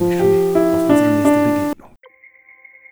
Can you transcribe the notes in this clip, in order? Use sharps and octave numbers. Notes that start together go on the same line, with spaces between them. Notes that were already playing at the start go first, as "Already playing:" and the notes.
Already playing: F3
G4
E4
D4
D4